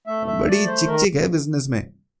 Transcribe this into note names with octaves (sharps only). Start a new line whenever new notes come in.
A3 E5
E5
A3 D5
C5
D#3 A#4